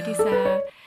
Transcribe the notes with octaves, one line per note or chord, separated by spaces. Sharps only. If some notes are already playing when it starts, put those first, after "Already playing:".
Already playing: D5
A4
B4
C#5